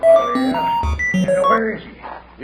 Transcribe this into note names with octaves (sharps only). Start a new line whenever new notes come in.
E5
D6
C4
A#5
D2
B6
F#3
C#5
C#6